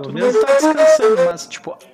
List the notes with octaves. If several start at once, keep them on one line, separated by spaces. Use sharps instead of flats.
B4
A4
C#5
D#4
D#5
A4
C5